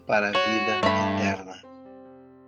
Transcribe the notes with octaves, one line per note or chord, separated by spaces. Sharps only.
F#4 C#5
G2 A3 B5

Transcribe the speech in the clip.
para a vida eterna.